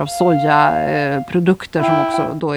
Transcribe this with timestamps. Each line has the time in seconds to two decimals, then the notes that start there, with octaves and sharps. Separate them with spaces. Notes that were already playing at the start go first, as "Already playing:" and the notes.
0.11 F5
1.79 E4 G5